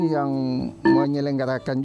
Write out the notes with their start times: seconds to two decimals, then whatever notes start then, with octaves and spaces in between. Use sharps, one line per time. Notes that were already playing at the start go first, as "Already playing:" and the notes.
Already playing: E4
0.85 E4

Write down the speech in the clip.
yang menyelenggarakan